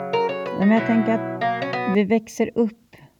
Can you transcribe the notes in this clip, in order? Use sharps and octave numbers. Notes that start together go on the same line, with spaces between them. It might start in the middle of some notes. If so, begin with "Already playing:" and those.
Already playing: C#3 F#3
A#4
C#5
B4
D#4
B2 F#3 E4
A#3
C#4
B3